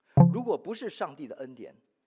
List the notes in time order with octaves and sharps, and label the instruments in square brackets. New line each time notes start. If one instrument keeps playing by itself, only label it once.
[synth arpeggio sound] C#3 F3